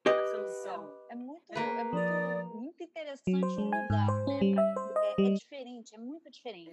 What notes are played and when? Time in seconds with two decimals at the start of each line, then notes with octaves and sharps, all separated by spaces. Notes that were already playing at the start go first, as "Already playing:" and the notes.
0.06 G4 B4 D#5
1.55 A#3 B4
1.93 F3 A#4 D5 D#6
3.27 F#3
3.43 C5
3.58 G#3
3.73 G#5
3.90 G#2
4.08 C5
4.27 C#4
4.41 G3
4.58 E5
4.76 C5
4.96 D#5
5.18 G3